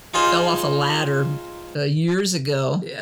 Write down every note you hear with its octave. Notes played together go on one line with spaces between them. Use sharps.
D#4 F4 G#4 C5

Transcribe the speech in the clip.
fell off a ladder uh, years ago, Yeah.